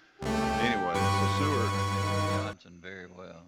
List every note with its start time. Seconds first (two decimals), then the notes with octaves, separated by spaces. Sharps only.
0.21 C#2 A3 G4
0.94 G2 B4 C#6
2.01 D#3